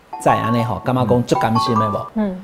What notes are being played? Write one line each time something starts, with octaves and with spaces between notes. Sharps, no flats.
E4 F#5 A5
A5 C#6
A4 C#5 A5 C#6
F#5 A5
E4
A4 C#5
F#4 G5 B5
A5 C#6
A4 C#5
B5 D6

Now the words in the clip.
在安内哈，干嘛讲就甘心没不？嗯。